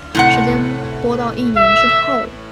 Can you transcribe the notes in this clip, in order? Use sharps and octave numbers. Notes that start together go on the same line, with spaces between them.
A2 C3 F#5
E5